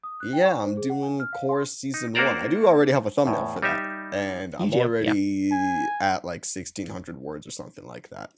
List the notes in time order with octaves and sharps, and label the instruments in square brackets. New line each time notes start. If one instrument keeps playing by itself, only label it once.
[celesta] D#6
F#6
G5
C#6
C5
G#4
F#5
G#5
F6
F5
C6
[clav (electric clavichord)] D#4
A#3 F#4 A#4 C5 D5 A#5
E2 A2
G3 D#4 G4 E5
[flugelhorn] G#5